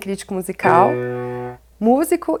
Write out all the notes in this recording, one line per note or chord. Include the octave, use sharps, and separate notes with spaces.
B2 B3 F#4 A6 D7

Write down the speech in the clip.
crítico musical. Músico